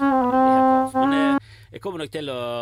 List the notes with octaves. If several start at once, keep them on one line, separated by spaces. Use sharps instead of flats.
C#4
C4
B3
C4
C4
C#4